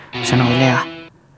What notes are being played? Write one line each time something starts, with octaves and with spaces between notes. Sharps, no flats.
B2
F3
F2
C3
E3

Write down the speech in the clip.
sanoi Lea.